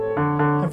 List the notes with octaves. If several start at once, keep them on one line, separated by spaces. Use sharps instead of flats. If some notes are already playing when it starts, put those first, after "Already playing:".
Already playing: C#5
D3
D3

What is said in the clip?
And